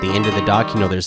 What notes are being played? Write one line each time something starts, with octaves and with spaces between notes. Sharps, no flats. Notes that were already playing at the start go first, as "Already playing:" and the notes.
Already playing: G3 C4
D#3
E5
D#5
D#3
G3
C4